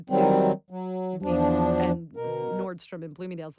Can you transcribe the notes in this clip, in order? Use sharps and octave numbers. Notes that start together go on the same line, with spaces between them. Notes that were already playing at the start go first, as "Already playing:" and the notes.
D#3 F#3 G3 C4
F#3
E2 F3 D4
B2 A#4